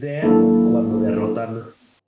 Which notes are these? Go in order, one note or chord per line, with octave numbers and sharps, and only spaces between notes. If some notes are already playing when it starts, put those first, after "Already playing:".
G#1 F#3 A#3 D4 E4 A4